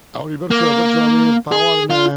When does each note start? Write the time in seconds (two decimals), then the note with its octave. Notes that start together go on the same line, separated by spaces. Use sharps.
0.51 A#3
1.52 G#4
1.90 F4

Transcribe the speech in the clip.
Hori bertzu, bertzu hori pagoaren,